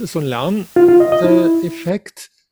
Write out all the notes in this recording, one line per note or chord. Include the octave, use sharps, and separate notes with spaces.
F4
F4
D#5
D#5
E4